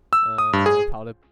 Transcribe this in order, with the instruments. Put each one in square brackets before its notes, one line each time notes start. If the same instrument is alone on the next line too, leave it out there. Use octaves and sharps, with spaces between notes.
[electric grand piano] E6
D#6
G2
G#4